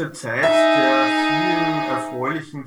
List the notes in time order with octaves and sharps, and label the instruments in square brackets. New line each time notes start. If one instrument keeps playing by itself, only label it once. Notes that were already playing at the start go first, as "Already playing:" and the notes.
[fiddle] D#4 G#4 [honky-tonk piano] E5